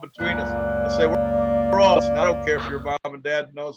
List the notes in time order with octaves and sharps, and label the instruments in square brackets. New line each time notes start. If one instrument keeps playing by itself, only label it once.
[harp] C#2 F#2 F#6 [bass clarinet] A#3 [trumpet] D5